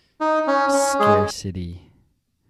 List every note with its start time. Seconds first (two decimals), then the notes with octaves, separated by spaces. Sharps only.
0.21 D#4
0.47 C#4
0.73 C#4
1.00 G#3 G#4